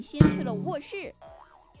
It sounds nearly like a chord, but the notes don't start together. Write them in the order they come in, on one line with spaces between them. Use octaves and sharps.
D3 F#3 G#3